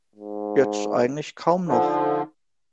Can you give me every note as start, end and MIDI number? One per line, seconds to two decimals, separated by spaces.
0.16 1.13 44
1.67 2.22 50
1.67 2.22 53
1.67 2.24 63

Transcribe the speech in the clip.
jetzt eigentlich kaum noch.